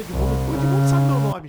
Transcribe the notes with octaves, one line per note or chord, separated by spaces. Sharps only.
C2
C#3